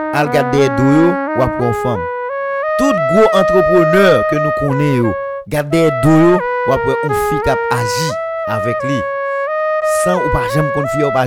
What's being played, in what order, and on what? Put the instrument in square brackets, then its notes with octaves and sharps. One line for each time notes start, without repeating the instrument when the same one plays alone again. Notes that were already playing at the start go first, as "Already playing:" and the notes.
Already playing: [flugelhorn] D#4
B3
C#4
D#4
G#4
B4
C#5
D#5
E5
D#5
D#5
B4
C#5
E5
D#5
B4
A#4
G#4
A#4
B4
E5
D#5
C#5
D#5
D#5
B4
C#5
E5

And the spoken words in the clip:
al gade doyo ou ap femme tout gros entrepreneur que nous connaît yo gade doyo ou ap on fi k'ap agi avec lui sans ou pas jamais confier ou pas